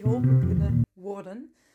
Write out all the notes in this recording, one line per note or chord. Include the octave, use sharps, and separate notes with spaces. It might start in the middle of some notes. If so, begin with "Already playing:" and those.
B2
C3
F2
D#2
A#2